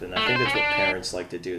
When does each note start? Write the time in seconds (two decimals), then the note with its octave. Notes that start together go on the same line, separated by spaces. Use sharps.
0.17 A3
0.26 D4
0.36 C5
0.45 C#4
0.55 D4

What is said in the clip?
And I think that's what parents like to do.